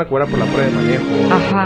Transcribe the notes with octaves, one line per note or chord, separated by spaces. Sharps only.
C#3 G3 A#3 D#4 A#5
D#3 A#3 F4 F5
C#3 G#3 C#4 A#4